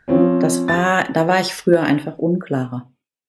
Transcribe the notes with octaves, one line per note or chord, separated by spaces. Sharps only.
F3 C4 C#4
A6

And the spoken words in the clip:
Das war, da war ich früher einfach unklarer.